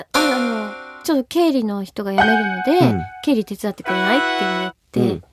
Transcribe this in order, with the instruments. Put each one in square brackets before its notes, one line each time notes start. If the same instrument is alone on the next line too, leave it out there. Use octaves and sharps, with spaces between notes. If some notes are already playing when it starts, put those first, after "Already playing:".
[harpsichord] C4 D4 F4 F#4 C5 F5
[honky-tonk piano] F#5 G#5 G6
[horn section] E4 F#4 B4 E5 F#5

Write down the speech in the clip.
ああのちょっと経理の人が辞めるので、うん。経理手伝ってくれないって言われて、うん。